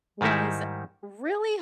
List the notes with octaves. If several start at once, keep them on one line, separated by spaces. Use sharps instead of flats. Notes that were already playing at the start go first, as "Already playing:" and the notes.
G#2 D#3 G3 D#4 E4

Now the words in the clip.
was really